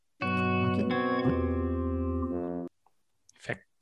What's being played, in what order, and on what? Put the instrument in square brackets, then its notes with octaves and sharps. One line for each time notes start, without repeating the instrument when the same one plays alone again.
[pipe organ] G2 F#3 [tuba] B2 [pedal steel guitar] F#4
[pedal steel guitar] C4 [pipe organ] F#5 C#6 G#6
[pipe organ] E2 F4 G4
[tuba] F2